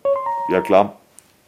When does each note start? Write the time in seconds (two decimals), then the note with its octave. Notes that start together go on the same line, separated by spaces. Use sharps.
0.05 C#5
0.16 C6
0.26 A#5